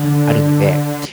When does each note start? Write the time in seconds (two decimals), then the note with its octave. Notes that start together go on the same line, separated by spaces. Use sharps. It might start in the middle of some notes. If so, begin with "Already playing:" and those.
Already playing: D3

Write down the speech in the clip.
あるので、